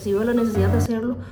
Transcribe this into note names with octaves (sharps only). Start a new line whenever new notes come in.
E7
E6
F#2
D2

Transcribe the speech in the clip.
si veo la necesidad de hacerlo,